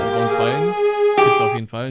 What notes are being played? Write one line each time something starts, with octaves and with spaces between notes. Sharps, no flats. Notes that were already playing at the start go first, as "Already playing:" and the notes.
Already playing: A#3 G4
G#4
G4